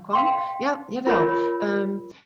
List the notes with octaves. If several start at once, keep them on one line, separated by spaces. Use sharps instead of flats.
F5 G5 C6
F4 A#4 C#5 B5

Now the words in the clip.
kwam. Ja, jawel. Um,